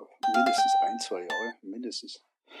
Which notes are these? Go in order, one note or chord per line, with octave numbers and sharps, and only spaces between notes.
G5
F5
F5
G5
A5